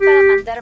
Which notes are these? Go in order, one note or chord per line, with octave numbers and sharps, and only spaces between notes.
G4